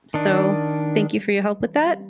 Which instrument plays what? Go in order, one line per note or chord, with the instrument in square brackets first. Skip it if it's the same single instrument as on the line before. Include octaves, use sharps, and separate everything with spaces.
[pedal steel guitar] D#3 D4